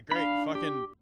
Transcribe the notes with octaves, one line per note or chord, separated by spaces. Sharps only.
D4 F5 B5
G4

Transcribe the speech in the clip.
great. Fucking,